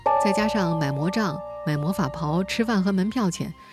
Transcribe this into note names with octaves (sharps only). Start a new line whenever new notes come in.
D5 G#5 A5